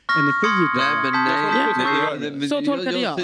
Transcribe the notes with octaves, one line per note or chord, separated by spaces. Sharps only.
C#6 F6 A#6
C6 D#6 G#6 C#7
C6 D#6 G#6 C#7
A5 C6 D#6 G6 B6
A5 C6 D#6 G6 B6
A5 C#6 E6 G6 C7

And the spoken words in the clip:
energi utav Nej, det. men nej. Tror- nej, jag, Så men tolkade jag.